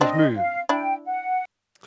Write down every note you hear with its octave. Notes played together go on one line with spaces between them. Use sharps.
C4 D4 D#5
F5
D4 E4 G5
F#5